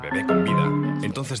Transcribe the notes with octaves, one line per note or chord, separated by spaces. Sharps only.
C4
F#3 G#4
D3
D4
B3